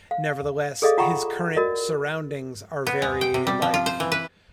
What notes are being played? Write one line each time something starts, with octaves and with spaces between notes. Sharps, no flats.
F5
G#4 A4 D5 D#5 F5 D6
F4 E5 F#5 G5 A#5 C#6
F#4 A#4 D5 D#5
B3
G#3
G5
C3
G3
F3
F4
C5
E3
B4